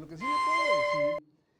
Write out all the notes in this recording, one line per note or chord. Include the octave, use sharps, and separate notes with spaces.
C6
D5